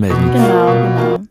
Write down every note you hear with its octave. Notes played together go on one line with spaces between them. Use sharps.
B2
A#3 F4
B2
A#3 F4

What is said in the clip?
melden. Genau, genau.